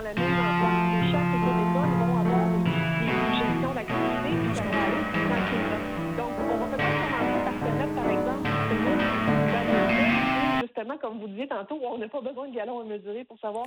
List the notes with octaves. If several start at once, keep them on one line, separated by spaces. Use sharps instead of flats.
C#3 F3
F#3 A3
C#3
F#3 A3
C#3
F#3 A3
C#3 E3
B2 F#3 A3
E3
B2 A3 C#4 E4
A2 E3
G2
G#2 A3 C#4 E4
G2
G#2 E3
G2
F#2
G2
A3 C#4 E4
E3
A3 C#4 E4
G#2 D3
F#3 B3 D4
D3
F#3 B3 D4
A2 D3
G#2
F#3 B3 D4
A2
D3
G2
A2 F#3 B3 D4
A#2
C3 D#3